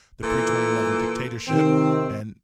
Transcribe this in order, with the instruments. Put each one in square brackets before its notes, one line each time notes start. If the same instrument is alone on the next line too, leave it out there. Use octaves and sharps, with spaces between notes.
[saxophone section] A#2 E3 A4
[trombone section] C3 D#3 [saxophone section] C4